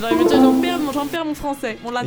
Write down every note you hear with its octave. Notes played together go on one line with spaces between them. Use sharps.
E4
F4
A4
C4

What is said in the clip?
J'arrive- tu vois, J'en perds, mon- j'en perds mon français, mon latin.